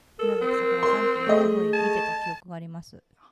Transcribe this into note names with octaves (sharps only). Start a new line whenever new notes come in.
A4 A#4
C4
C6
A3 G#4 D#5
A5